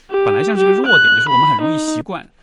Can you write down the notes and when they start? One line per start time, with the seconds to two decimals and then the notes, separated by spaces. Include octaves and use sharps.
0.11 G4
0.58 G4
0.87 F#6
1.30 B5
1.62 D#4